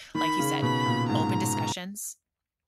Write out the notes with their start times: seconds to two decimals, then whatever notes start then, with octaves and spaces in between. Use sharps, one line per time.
0.15 D#3 B5
0.39 C#3
0.62 B2 B5
0.85 A#2
1.09 G#2 A#5